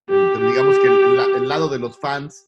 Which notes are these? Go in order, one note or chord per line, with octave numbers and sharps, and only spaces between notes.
G4
G4